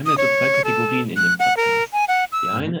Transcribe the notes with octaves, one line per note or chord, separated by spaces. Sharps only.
D#6
C#5
A4
F#6
F#5
A#4
G#5
F#5
E6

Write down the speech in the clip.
haben ja so zwei Kategorien in dem Podcast. Die mhm. eine